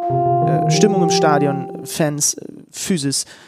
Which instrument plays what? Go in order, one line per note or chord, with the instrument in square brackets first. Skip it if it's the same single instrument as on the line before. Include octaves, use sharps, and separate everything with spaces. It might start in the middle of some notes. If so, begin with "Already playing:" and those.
Already playing: [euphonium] F4
[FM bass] C3
C3
D#3
D#3
[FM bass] F3 [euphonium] G4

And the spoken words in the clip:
äh, Stimmung im Stadion, Fans, äh, Physis,